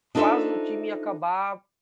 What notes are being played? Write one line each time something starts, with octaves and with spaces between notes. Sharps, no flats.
D4 D#4 F4 A4 C5 E5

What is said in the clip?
faz o time acabar